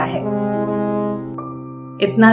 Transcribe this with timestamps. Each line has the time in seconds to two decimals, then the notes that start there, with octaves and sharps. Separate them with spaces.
0.22 G#3
0.67 G#3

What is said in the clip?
है। इतना